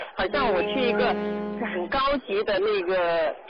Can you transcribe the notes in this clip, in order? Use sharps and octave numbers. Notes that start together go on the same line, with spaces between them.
F#2 F3 G#3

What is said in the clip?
好像我去一个很高级的那个